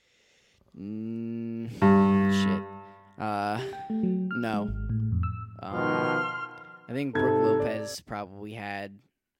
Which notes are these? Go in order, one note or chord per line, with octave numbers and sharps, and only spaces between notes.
G2
G4
G5
A3
F#3
F6
G#3
G#1
A2
F2
E6
B2 D#3 F3 C6 F6
G#2 C3 A4 G#6
D5